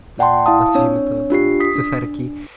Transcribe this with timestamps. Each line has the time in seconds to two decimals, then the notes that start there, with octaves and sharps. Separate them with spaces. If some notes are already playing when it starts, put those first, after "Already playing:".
0.19 D5 F#5 G5 A5 C6
0.46 E4 F5 A5 D#6
0.75 C4 D4 C#5
1.30 D4 F4 G4 C7
1.60 D#6 B6
1.76 D4